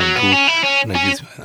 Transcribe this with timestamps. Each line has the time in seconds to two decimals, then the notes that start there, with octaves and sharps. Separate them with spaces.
0.01 F#3
0.16 B3
0.32 C#4
0.48 E4
0.64 C#4
0.95 C#4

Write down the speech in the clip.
und tu und dann geht's mir,